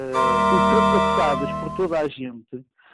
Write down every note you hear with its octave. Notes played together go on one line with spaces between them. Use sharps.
D#2 G3 A#4 E5 C6 D6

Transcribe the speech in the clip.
ultrapassadas por toda a gente,